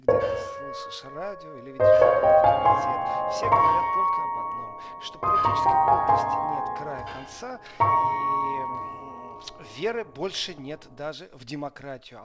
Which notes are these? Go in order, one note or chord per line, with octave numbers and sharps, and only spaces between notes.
A#4 C#5
C5 D#5
C#5 F5
D#5 G5
F5 G#5
G#5 C6
C6
A#5 C#6
C6 D#6
A#5 C#6
G5 A#5
F5 G#5
G#5 C6
A#5 C#6